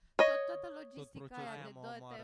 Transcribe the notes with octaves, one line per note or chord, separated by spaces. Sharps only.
C#5 D#5